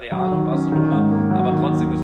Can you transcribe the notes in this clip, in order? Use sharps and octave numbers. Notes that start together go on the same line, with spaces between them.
F#3
D#3
C#4
D#3
G#2
A#3
F#3
D#3
D#2